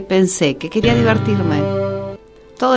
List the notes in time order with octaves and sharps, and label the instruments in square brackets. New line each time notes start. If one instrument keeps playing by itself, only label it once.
[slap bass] G#2 C3 [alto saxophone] G3